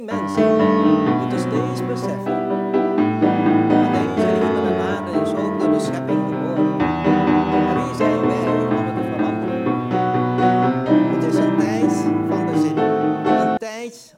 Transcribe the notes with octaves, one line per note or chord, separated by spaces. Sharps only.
G2
D#3 A3
G2
D#3 A3
B2
F#3 C4
B2
F#3 C4
G3
B3 E4 G4
G3
B3 E4 G4
A2
E3 G3 B3 D#4
A2
E3 G3 B3 D#4
F#2
F#3 A3
F#2
F#3 A3
G2
D#3 A3 E4 G4
G2
D#3 A3 E4 G4
C3
D#3 G3
C3
D#3 G3
E2
D#3 G3 B3
E2
D#3 G3 B3
B2
A3 D#4 A4 C5
B2
A3 D#4 A4 C5
A2
F#3 C4
A2
F#3 C4
B2
F#3 B3 F#4
B2
F#3 B3 F#4
C3
E3 G3 D#4
C3
E3 G3 D#4
A2
E3 G3 B3
A2
E3 G3 B3
D#3
A3 C4 F#4 A4
D#3
A3 C4 F#4 A4